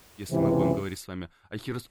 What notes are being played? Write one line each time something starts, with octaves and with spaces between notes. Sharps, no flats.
C#2 C3 E3